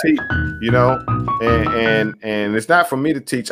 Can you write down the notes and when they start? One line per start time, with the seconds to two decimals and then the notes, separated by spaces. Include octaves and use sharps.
0.18 G#6
0.30 E1 D#2 D#3 F#6
0.69 B1 B2 F#6
0.89 E6
1.08 B1 B2 D#6
1.28 C#6
1.47 E1 D#2 D#3 D#6
1.66 E6
1.86 C#3 E3 F#6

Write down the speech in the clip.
to teach. You know, and and and it's not for me to teach.